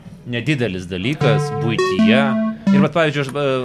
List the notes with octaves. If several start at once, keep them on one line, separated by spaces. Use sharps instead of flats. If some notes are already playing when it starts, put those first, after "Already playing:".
D3
F#4
A3
G3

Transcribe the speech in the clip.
nedidelis dalykas būtyje, Ir, bet, pavyzdžiui, aš, e,